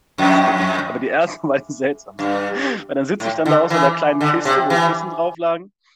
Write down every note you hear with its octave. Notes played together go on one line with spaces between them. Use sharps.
F2
G2
A2
D3
E3
D3
C3
E3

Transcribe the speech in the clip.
skurril. Aber die erste war die seltsamste. Weil dann sitze ich dann da aus so einer kleinen Kiste, wo Kissen drauf lagen